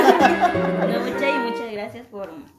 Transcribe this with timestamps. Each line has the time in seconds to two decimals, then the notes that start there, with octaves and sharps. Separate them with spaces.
0.21 C2 G3 D#4 E4 G#6 E7
0.55 F3 F#4 C#5
1.13 G4 A#4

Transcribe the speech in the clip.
No, muchas y muchas gracias por,